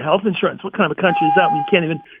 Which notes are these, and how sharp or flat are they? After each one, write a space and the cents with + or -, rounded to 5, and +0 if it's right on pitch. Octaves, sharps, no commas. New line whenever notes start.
G#5 -40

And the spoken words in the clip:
health insurance. What kind of a country is that when you can't even